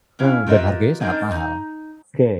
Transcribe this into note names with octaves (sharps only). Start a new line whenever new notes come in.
C#4 E4 F5
F4 G4 A#4 B4 D#5 E5
G#3 C4 D4 D#4 A#4
D#4